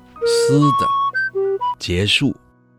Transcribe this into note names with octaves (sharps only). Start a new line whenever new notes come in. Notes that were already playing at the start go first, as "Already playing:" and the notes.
A#4
C#6
G6
G4
B5